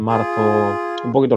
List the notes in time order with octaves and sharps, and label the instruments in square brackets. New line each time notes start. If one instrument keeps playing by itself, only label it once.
[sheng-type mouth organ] F4 G#4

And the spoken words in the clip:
marzo, un poquito